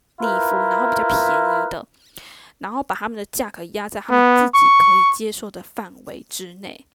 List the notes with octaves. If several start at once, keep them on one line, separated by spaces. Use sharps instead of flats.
E4 F4 A#4 B4
B3
C#6